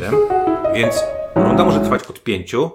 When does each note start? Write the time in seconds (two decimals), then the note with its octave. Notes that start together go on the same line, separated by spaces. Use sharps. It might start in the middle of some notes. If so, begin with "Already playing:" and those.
0.12 G#4
0.30 F#4
0.47 E4
0.64 D#5
0.83 C#5
0.96 D#5
1.36 A1 G#2 F#3 C#4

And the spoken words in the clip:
7 więc runda może trwać od 5